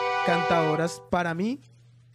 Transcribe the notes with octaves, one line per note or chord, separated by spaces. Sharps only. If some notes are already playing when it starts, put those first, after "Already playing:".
Already playing: G4 B4 F#5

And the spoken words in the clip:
cantadoras para mí,